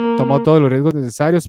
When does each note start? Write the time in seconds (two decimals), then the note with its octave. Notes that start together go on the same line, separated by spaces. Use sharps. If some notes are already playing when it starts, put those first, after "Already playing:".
Already playing: A#3